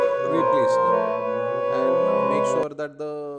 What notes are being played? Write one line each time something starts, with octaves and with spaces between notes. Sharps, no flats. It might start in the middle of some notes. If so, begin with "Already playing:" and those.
Already playing: B4 C#5
C3
A#2 A#4 C5
A#2
F3
A3 B4 C#5
A#2
A#2
C3
C3
F3
G#3
C3
C3